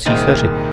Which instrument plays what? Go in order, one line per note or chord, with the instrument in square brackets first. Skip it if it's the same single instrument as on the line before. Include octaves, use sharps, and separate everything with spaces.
[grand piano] C2 A#2 A#3 G#4 C5 [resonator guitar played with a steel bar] D#3